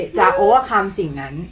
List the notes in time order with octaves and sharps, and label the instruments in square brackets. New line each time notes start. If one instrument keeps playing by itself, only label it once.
[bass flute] F4
A#4
B4
C#5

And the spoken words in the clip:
จะ overcome สิ่งนั้น